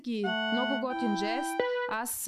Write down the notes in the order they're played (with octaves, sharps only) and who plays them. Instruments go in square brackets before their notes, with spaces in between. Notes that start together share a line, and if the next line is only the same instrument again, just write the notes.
[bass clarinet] A3 [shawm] F#5
[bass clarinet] E4 [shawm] G5
[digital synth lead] B4